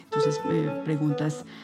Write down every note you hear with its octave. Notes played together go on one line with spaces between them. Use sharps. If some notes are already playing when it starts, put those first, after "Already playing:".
A4
B4
A4
C#4
B3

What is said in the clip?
Entonces, eh, preguntas